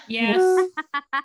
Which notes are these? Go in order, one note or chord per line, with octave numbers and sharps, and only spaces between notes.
A#3
G#3
F#4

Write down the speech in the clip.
Yes.